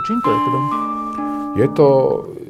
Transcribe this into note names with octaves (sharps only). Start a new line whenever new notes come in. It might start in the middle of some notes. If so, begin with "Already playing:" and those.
Already playing: E6
D4 C6
A3 D6
D4
A3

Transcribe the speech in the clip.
Čím to je teda? Je to,